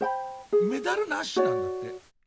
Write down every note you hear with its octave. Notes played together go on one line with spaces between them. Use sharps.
C5 G5 B5
G#4
F#4 C#5 D5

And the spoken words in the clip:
メダルなしなんだって。